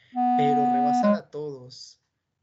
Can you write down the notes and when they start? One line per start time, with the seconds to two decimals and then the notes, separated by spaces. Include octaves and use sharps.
0.15 B3
1.03 G#3